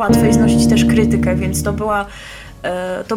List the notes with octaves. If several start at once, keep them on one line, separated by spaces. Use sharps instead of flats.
D#2 A#2 D3 A#3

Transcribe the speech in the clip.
łatwe i znosić też krytykę, więc to była, to